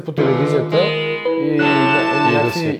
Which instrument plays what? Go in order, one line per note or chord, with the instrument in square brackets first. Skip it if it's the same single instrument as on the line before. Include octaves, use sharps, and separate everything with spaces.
[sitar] G#2 D3 [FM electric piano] D#3 F4 [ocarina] B4
[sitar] G#3 B3 [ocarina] A#4
[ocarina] E4 [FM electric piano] B4
[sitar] A2 C3 F#3 [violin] A5 E7 [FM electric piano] F#6